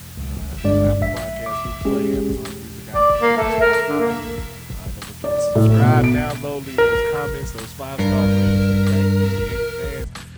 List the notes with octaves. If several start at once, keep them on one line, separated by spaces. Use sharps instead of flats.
C#2
G1 G2 G#3 D4 D5
A#1 E5 B6
D6
G#3 C#4 G4 G#4
D5
A#3
A3
A#4
D3
A#3
D5
A2
B2
D7
A#4
G2 A#4